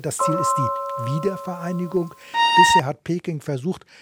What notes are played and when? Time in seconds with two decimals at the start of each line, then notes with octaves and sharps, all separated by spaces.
0.19 C#5 C6 E6
2.36 A#5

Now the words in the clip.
Das Ziel ist die Wiedervereinigung. Bisher hat Peking versucht,